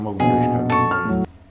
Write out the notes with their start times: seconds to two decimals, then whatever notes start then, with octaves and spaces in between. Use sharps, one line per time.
0.20 A#1 B2 G#4
0.70 A4 C#6
0.91 F6
1.05 A2 F#3